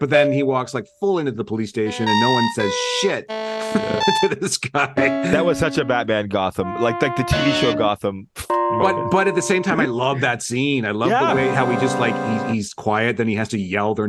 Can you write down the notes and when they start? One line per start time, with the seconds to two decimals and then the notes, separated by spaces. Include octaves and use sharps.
0.14 D5
1.85 B3
2.06 A#5
2.59 B4
3.29 A3
4.00 A5
4.97 C#4 E5
6.61 F4
7.33 D#2 F#3 D4 F#4 D#5
8.50 F4 D5 A#5 C6
11.27 C#3 G3 B3 C5